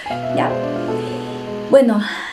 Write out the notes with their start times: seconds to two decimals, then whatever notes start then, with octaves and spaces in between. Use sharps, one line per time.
0.06 G#5
0.10 B2 F5
0.23 E5
0.29 B2
0.37 D5
0.49 G#3 C5
0.63 D4
0.69 G#3
0.76 F4
0.88 B2 A4
1.08 B2
1.28 G#3
1.47 G#3